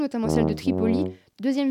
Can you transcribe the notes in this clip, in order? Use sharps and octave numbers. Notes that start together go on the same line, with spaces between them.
D#2
F#2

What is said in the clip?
notamment celle de Tripoli, deuxième